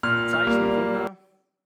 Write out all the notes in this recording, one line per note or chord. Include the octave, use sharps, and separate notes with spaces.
A#2 F6
F6
G3 A#3